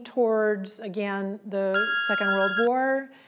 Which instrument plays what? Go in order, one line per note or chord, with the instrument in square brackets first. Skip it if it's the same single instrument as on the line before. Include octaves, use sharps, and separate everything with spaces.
[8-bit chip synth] F6 G#6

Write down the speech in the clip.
towards again the Second World War,